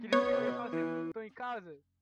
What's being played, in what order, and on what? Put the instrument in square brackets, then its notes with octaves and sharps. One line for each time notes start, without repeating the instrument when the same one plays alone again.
[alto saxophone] B3 [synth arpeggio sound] C#5
[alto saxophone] E3